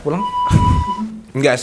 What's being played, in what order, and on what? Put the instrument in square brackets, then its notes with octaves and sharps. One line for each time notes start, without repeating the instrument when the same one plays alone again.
[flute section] B5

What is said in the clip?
pulang. Enggak